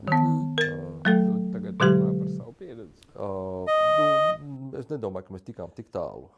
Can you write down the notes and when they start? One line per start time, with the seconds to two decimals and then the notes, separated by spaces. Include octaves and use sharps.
0.08 D#3 B3
0.58 A#4 A6
1.05 F#3 A3 A4
1.80 B2 D3 F#3 G#3 G4
3.67 D#5